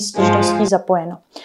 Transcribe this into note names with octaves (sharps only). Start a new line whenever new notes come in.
G#2 F3 G#3